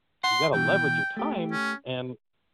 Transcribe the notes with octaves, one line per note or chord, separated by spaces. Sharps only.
F#5 C6
B2 E3 G5
A3 G4
C#4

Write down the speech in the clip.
you got to leverage your time and